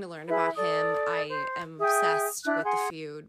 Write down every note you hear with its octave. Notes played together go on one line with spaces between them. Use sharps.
E4 G#4 B4 B5
A4 D5 D#6
C5
G#4 E5 G5 D#6
D4 E4 F#6
G#4 F#5 G#5 C6